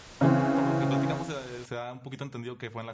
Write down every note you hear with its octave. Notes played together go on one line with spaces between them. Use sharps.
C#3 E3 C4